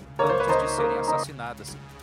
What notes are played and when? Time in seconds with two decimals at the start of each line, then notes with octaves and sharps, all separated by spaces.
0.19 A#3 C#5
0.29 C5
0.40 B4
0.49 D#4 C5
0.78 A#3
1.08 D#4